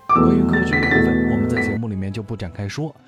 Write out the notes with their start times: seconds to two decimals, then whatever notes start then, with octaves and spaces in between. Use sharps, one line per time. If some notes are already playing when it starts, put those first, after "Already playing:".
0.09 D6
0.15 E2 B2 A3 E6
0.53 A6
0.73 B6
0.83 B6
0.91 E2 B2 A3 A6
1.57 B6